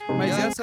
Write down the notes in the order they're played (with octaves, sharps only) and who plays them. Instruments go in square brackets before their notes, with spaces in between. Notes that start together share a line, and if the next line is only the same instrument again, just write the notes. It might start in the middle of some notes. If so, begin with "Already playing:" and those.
Already playing: [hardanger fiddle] G#4
[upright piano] G#2 C3
A#2 D3
G#3 C4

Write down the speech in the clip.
Mas Ah, essa.